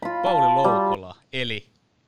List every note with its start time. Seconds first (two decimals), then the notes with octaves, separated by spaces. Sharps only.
0.02 F4 B5
0.26 A5
0.64 G3